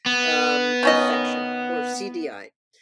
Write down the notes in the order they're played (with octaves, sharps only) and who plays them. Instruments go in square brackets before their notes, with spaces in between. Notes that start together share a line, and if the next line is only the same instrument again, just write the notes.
[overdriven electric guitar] B3
[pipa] D#3 C#4 D#5